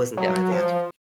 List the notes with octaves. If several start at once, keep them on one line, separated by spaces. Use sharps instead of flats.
F#3
F3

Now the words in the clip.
Ja. tausendmal wert.